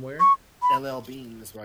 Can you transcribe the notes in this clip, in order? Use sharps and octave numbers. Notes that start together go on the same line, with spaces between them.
C#6
B5